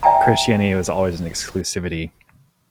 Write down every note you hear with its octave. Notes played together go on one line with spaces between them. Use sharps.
D5 E5 G5 G#5 A#5